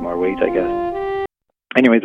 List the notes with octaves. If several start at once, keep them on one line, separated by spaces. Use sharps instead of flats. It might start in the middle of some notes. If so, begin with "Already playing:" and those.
Already playing: C4
G2 D3 G3 F4
G4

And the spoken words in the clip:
more weight, I guess. Anyways,